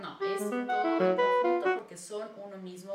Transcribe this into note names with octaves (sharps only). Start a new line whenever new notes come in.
G4
G#3
B3
F#5
E4
F#3
B4
F4
F#4